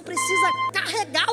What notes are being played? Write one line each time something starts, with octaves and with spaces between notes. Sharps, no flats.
C6